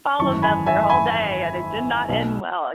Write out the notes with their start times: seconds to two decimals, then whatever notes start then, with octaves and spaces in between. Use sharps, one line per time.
0.19 G#1 F#2 E3 A5 C#6
0.42 G#5 B5
0.66 E5 G#5
0.90 G#5 B5
2.08 B1 B2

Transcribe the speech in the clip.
followed them their whole day and it did not end well.